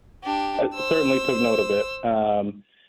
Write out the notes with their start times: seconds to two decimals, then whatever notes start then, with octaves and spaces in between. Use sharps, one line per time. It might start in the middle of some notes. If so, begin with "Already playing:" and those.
0.23 D4 G4
0.74 C5 E6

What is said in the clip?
I certainly took note of it. Um,